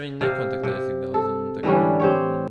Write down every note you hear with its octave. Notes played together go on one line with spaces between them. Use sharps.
C3 F5
C3
A4
D3 E3 G3 C#4
C4 G4 C#5